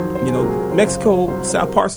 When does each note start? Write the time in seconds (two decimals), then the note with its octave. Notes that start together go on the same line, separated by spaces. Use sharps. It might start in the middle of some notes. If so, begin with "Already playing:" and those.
Already playing: F2 D#3 F#3 C5
0.15 C5
0.28 G#4
0.38 C#2 C3 F#3 A#4
0.49 G#4
0.60 A#4
0.72 C5
0.83 F#2 C#3 F3 C5
1.05 C#5
1.28 C2 C3 F#3 C5
1.50 C5
1.63 A#4